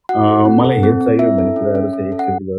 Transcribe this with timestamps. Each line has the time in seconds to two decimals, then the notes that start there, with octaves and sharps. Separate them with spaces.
0.09 F#4 F#5
0.28 A4
0.45 C4
0.64 A4
0.83 C4
1.01 C4
1.19 E4 E5
1.38 A4
1.56 C#4
1.75 C#4
1.93 C#4
2.12 A4
2.19 F#5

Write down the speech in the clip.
मलाई हेल्प चाहियो भन्ने कुराहरू चाहिँ एक्सेप्ट